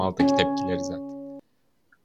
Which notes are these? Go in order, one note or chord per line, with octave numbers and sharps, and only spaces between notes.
C#4